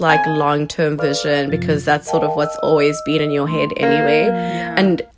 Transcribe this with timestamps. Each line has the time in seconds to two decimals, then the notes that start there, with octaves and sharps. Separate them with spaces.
0.09 G#5
0.98 A4 B4 D5 F5 D6 F6
1.50 F#2 C3 F3 A6
2.07 A#4 D#5 F5 G5 A5
2.39 D#5 E6
3.47 A3 D4 C6
3.83 A#3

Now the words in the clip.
like long-term vision because that's sort of what's always been in your head anyway. And